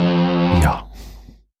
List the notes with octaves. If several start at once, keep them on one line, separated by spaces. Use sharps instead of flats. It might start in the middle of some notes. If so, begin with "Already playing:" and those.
Already playing: F2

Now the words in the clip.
Ja.